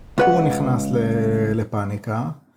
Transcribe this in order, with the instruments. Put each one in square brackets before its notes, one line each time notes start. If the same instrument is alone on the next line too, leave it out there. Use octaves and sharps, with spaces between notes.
[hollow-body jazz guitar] C#2 B4 F#5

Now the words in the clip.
הוא נכנס לפאניקה,